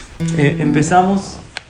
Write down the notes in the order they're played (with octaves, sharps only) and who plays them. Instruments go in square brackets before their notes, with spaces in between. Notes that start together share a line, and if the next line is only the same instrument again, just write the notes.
[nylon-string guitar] E3
[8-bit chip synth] D3 B3 D4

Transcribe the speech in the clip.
Eh, empezamos